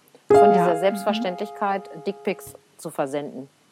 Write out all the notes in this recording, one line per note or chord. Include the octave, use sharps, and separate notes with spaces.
G#4 F5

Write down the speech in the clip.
von ja. dieser mhm. Selbstverständlichkeit, mhm. Dickpics zu versenden